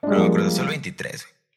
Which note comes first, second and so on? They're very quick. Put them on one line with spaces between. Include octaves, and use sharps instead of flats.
D4 G#3 G3 A#3 F3